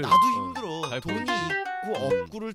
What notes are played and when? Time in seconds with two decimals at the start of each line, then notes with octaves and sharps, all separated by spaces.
0.11 C6
0.55 A5
0.83 D#6
1.09 D#4
1.28 F4
1.50 G4
1.65 F#4
1.95 C5
2.10 B4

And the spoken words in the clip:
나도 어, 힘들어. 잘 돈이 보여주죠. 있고 음. 없고를